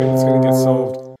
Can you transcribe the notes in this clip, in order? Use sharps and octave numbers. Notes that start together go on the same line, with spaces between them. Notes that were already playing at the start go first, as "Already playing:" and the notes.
Already playing: C3